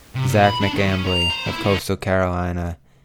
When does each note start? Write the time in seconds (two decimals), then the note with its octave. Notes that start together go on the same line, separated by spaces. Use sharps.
0.15 C3
0.29 A#2
0.44 B5
0.62 D4
0.74 D#3
0.89 C#4
1.07 A#5
1.30 C5
1.47 E4
1.64 D3